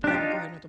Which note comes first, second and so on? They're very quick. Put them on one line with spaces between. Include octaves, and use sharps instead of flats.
D4 G4 F4 D#4